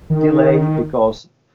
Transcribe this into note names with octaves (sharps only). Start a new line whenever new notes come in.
D#3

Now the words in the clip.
delay because